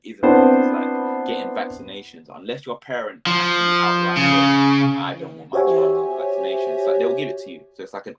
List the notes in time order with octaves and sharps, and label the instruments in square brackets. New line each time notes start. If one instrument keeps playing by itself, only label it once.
[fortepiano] B3 C4 D4 E4 B4 C5
[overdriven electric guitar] F3
C#3
[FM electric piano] F#4 G4 C5 C#5 E5 G#5